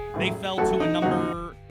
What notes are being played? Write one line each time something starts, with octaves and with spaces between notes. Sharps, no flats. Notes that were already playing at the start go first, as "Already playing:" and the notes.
Already playing: G#4
A1 A2 F#3
A1 A2 F#3 F#4 A4
D#4
D#2 C#3 F#3 D#4 F#4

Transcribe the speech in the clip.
they fell to a number